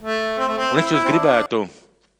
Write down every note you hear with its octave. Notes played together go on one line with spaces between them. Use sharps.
A3
C4
A3
C4
E4
E4
C4
D4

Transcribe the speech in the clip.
Un es jūs gribētu